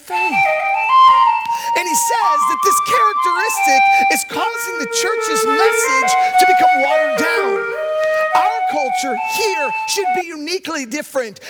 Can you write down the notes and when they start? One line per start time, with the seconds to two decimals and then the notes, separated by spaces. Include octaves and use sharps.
0.11 A5
0.31 G5
0.45 D#5
0.59 G5
0.74 A5
0.89 C6
1.08 A#5
1.26 A5
1.45 A#5
2.03 A#5
2.21 D6
2.41 C6
2.59 D6
3.16 C6
3.36 A5
3.55 G5
4.31 A#4
4.89 A#4
5.17 A4
5.45 A4
5.64 A#4
5.83 C5
6.02 F#5
6.31 F#5
6.60 F#5
6.89 D#5
7.16 A#4
7.36 G4
7.55 A#4
7.74 D#5
8.31 F#5
8.50 F#5
8.69 G5
8.88 F#5
9.17 A5
10.02 F#5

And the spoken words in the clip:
faith. And he says that this characteristic is causing the church's message to become watered down. Our culture here should be uniquely different.